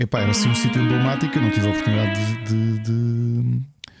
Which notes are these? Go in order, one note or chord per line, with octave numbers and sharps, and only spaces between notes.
A#3
G#3
A#3
D#4
B3
C#4
D#4
D#4
C#4
E4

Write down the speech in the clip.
epá, era assim um sítio emblemático, eu não tive a oportunidade de, de, de,